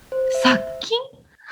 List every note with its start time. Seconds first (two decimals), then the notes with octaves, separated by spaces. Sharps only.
0.12 C5
0.34 E5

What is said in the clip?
殺菌？